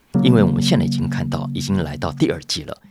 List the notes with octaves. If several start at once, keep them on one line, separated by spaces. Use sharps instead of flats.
C#3 F#3 A#3